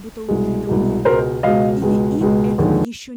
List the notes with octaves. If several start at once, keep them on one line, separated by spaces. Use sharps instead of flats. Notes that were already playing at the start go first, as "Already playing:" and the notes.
C2 B2 G#3
C2 B2 G#3
C#2 B2 G#3 A#4 C5
C#2 B2 G#3 D#5 F5
C#2 B2 G#3
C#2 B2 G#3
D#2 D3 F3 G#3